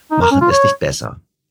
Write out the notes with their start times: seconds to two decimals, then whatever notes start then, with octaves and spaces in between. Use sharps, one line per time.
0.11 D#4
0.21 A#4
0.31 C#4
0.41 F4
0.51 C#5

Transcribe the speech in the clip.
machen es nicht besser.